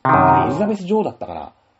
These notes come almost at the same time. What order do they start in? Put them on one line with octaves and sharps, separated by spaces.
C3 D#3 F#2